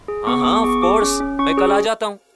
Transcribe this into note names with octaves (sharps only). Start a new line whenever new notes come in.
G#4
B3 C#6
D6
B3
C#6
G#4
C#6
G#4 D6
C#4
C#4
C#4 C#6
G#4